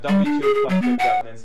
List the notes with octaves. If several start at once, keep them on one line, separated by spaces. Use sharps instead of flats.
G3
D4
G#4
G#4
F#3
B3
F#5